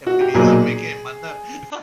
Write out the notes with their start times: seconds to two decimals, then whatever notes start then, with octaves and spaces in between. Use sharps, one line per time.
0.07 F#4
0.21 G4
0.34 B1 A#2 F#3 G#4